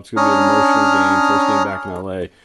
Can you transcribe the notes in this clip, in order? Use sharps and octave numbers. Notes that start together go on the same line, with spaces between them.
C#4 D4 C#5 A#5 D#6 F6